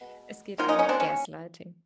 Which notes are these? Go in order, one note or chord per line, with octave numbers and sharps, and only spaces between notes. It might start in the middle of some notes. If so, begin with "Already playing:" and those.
Already playing: B2 G#3 B3
D#3 F#3 A#3 D#4 F4
C#4 D#4
C#4 D#4
C4 D4
C#4